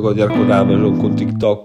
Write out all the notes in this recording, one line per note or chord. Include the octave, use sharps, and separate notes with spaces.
B1
E4
B1 B3 D4
E3
A2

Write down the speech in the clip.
guadagnare con Amazon, con TikTok,